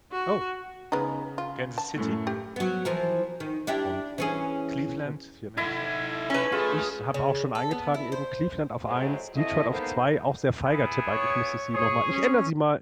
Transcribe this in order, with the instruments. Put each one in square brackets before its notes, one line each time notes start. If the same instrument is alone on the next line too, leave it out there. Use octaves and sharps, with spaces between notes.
[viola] F#4
[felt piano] C#3 [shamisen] G#3 B3 D#4
[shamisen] F4
A5
[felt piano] F#2 A2 A3
[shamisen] G4
[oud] F#3 B3
E3 F3 A#4
D#3
D4 E4 G4
E3 C#4 G#4
[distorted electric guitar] D#4 A4 [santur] E4
[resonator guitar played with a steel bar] C#4 B4
[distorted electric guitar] A3 [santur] F4 [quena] G#4
[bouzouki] C#3
A4
B3
E4
C5
[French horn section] F2 A2 F#3 G#3 C5
F2 C3 A3 E4 D#5
G#2 A#3 B3 A4 C5
[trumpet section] B3 E4 G#4
[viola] C#5
[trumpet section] G#4 [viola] C#5
[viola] C#4